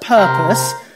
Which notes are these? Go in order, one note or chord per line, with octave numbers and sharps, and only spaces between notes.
C3 A#4 C5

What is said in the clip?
purpose